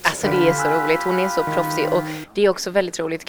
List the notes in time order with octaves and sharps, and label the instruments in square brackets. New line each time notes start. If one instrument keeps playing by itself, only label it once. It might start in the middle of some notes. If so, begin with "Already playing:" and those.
[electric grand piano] D3 [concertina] F4 G4 B4
[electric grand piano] G#5 E6 F#6
D#3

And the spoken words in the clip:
Alltså det är så roligt. Hon är så proffsig och det är också väldigt roligt.